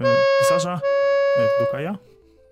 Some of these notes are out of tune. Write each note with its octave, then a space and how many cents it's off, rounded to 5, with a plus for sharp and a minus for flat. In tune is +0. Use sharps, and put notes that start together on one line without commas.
C#5 -20
C#5 +10